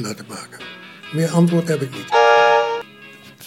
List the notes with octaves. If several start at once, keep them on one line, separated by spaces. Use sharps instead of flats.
A#4 D5 F5 G#5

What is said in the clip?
laten maken. Meer antwoord heb ik niet. Dat